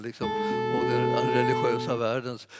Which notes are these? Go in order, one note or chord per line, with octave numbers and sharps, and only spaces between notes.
G#3 A4
B2
B2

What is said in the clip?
liksom, och den religiösa världens